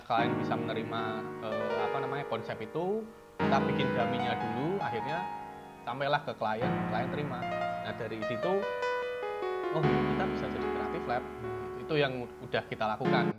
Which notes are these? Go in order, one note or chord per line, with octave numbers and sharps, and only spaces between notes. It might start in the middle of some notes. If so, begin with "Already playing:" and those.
G#2 D#3 A#3 D4 F#4
F#4
D5
B4
A#4
G#4
F#2 D#3 G#3 A#4
B4
B4
F5
F#5
G#5
G#5
A#5
G#5
A#5
A#1 G#2 F3 F#5
F5
D#5
F5
D#5
D5
B4
B4
B4
G#4
F#4
F4
D2 D3 G#3 B3 F#4
F#4
G#4
F#4
D3 F3 G#3 F4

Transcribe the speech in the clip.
klien bisa menerima eh, apa namanya konsep itu kita bikin daminya dulu akhirnya sampailah ke klien klien terima nah dari situ oh ya kita bisa jadi kreatif lab Ya. gitu. itu yang udah kita lakukan